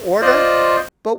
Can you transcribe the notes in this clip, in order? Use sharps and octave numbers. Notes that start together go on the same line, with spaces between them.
F4 C5 D5 D#5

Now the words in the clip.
order, but